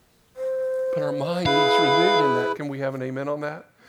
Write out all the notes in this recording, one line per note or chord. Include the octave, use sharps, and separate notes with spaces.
C5
E4 G#4 B4 F5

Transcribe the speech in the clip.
But our mind needs renewed in that. Can we have an amen on that?